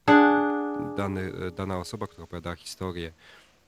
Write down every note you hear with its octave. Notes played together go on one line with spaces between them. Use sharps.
D4 G#4 F#5